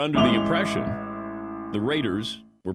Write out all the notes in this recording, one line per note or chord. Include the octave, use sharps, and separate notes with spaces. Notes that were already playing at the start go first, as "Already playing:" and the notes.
A1 G#3 E5 D6 F7 G7